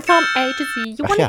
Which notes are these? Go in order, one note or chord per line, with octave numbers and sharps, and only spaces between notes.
E6 F6 G6 A6 C#7 E7